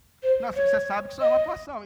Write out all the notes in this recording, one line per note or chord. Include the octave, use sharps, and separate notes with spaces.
C5
C#5
D#5